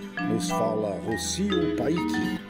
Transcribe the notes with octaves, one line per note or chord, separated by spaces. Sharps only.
F3 D4
B4 E5 G5 B5 D6
E2 A#6
D#4 E4 G#4
A#3 D#4
F#3